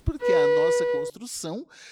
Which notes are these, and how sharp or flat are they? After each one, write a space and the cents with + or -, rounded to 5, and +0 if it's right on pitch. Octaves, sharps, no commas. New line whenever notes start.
B4 -25